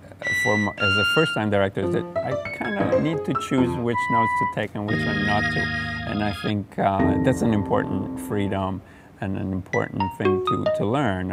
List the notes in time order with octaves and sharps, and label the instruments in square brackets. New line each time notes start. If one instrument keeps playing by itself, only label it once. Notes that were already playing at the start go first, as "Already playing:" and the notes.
[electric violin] B6
F6
[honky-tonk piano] F3
E5
D5
C#7
G#6
A1
C5
G#4
E6
F2
[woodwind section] B5
[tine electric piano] D#2 G#2 [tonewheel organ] F5 D#6 G#6 [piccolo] A#6
[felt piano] C2 F2 D#3 A#6
[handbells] B6
A#5
F#4
D#6
D#5